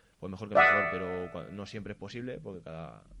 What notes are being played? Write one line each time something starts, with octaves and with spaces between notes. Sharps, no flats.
D5 E5 F#5 D#6